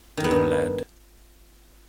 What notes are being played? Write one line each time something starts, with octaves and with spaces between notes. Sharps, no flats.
D#3
B3
G2